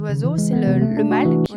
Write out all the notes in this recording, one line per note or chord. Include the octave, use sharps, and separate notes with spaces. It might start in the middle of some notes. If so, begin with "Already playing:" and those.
Already playing: D#3
C#3
E3
G#3
B3
C3
A3
D4
F#4
E3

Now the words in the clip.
oiseaux, c'est le, mâle qui